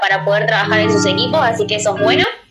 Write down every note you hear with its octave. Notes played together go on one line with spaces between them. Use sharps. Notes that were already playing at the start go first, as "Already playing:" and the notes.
D3 D#3 A#5 B5 A6
G#2 F#3 G3 E4 G#4 A6
B2 F#3 D4 A5 F6 A#6
D5 G5 G6
A2 E3 C4 D4 F#4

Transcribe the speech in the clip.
para poder trabajar en sus equipos, así que eso es bueno,